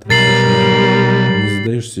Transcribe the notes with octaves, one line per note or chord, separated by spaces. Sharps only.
B1 G3 A#4 A6 C7 F#7